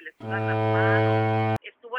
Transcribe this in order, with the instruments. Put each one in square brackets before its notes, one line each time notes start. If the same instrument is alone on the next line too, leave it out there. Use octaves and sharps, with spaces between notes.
[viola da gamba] A2